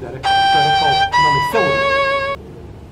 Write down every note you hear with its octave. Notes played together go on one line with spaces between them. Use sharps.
G5
B5
C#5